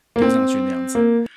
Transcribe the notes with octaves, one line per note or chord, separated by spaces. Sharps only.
A#3
C4
A#3